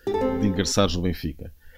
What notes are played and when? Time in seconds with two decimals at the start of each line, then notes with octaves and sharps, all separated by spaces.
0.07 G4
0.14 A4
0.21 C4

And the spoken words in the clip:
de ingressares no Benfica.